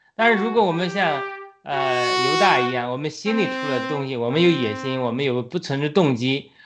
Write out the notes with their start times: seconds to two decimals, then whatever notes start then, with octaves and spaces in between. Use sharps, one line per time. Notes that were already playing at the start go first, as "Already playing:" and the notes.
0.19 F#4
0.70 G4
1.73 F#4
3.27 C4
4.31 C4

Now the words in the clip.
但是如果我们像呃犹大一样，我们心里出了东西，我们有野心，我们有不存的动机。